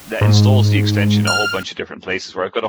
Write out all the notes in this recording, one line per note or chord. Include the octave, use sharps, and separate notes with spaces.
G#2
F6